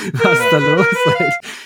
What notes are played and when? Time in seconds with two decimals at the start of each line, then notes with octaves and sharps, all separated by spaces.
0.19 A#4
0.39 B4
0.57 B4
0.76 A#4
0.94 B4
1.14 F5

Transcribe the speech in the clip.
Was Ja. ist da los halt?